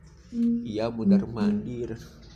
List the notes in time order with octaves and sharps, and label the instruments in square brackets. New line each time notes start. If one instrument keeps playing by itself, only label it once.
[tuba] A#3
G3
G#3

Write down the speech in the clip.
Ia mundar mandir